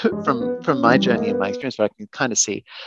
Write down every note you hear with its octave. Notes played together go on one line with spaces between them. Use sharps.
G#3
A#3
B3
C#4
E3
G3
G#3
A#3
B3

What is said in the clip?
from from my journey and my experience where i can kind of see